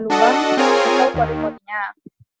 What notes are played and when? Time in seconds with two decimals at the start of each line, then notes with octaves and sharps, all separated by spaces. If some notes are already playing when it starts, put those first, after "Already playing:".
0.10 D4 F#4 A4 D#5 F#5 A5
0.57 C4 F4 G#4 A#4 C#5 G#5
1.14 D#2 D#3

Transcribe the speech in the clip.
lubang atau pori-porinya.